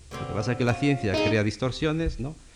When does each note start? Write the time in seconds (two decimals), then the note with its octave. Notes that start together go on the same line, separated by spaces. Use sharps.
0.11 B2 D3 C4
0.67 C#4 F4 F#4
1.14 D3 D#4 G#4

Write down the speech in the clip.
lo que pasa es que la ciencia crea distorsiones, ¿no?